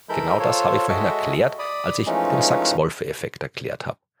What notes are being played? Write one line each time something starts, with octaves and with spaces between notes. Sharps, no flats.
E3 G#3 A4 A#4 B5 G6
F4 A4 C5 C#5
G#3 F#4 A4 D#5 E5
D5 B5 D#6
E3 F3 G#3 A3 C#4 D#4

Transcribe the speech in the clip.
Genau das habe ich vorhin erklärt, als ich den Sachs-Wolfe-Effekt erklärt habe.